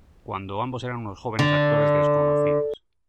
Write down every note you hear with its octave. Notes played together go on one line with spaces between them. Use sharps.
D3